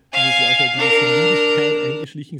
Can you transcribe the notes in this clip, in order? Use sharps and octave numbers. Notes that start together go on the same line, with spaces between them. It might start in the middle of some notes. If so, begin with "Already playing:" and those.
F5 G#5
D4 A#4